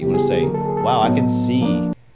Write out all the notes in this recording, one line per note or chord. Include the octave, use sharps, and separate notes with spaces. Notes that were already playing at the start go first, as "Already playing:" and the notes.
Already playing: C#3 E3 G3 B3 E4 G4
G#4
D3 F#3 A#3 A#4
A4
G#4
A4
A2 F#3 B3 D#4
F3 A#3 D4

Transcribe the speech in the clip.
You want to say, "Wow, I can see."